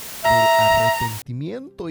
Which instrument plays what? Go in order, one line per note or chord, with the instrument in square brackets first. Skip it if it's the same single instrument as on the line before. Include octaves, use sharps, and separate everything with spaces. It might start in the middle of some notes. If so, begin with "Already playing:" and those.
[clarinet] E5 [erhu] A#5